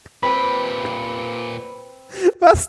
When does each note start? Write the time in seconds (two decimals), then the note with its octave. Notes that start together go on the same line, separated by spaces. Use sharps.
0.23 A#2 C4 G4 B4 B5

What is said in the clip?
Was